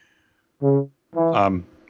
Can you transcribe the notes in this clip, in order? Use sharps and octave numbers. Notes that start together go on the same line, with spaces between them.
C#3
E3